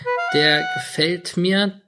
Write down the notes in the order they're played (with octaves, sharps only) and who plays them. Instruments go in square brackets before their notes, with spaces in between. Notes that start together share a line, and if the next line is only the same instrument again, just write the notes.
[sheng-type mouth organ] B4
F5
F#5